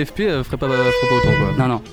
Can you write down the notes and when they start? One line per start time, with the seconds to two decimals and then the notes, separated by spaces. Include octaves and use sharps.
0.65 B4
1.24 D3 D#3 G3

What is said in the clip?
LFP ferait pas ferait pas autant quoi. Non, non.